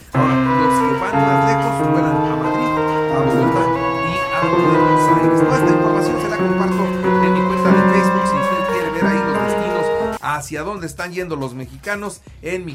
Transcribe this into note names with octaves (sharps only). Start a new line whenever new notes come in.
C3 C5
B4
A#4
C#3 A4
D#3
A4
D#3 C5
A#4
C#3
C3
B2
E3 B4
C#5
E3 C5
F3
D#3
B4
E3
E3
D#3 C5
D#3
F3
C#5
F#3
C5
F#3 B4
C5
F#3
G3
C#5
A#4
G3
G#3
A#4
A3